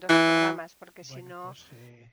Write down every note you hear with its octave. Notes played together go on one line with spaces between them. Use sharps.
E3